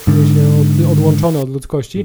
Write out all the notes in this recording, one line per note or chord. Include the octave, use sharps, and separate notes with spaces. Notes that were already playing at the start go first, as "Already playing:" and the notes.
G#2 D3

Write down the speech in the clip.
czuje się od, odłączony od ludzkości.